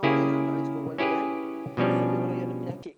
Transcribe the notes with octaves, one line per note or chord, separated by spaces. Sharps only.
C#3 A#3 C#4 E4 G4 G#4
C#4 E4 G4 G#4 B4
B2 F3 G3 C#4 D4